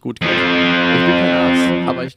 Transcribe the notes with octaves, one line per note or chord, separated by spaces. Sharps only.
F2 F3